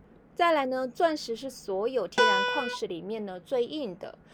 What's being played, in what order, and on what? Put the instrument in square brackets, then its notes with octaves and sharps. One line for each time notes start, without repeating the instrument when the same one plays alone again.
[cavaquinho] B4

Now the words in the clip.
再来呢，钻石是所有天然矿石里面呢最硬的，